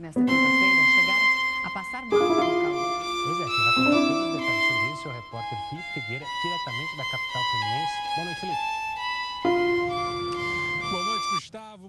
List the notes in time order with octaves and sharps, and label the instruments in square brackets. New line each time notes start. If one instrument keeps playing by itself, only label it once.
[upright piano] B3
[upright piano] C4 [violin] C6
[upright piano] G#4 [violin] D6
[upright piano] F4
E4
[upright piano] F4 [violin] C6
[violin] D6
D6
E6
[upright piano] C4
D4
[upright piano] E4 [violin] D6
[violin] C6
G#5
F5
B5
C6
C6
B5
G#5
G#5
A5
B5
[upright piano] F4 [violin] C6
[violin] D6
C6
D6